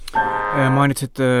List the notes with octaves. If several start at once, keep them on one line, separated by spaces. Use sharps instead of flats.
G#2 A5 G6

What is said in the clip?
Mainitsit,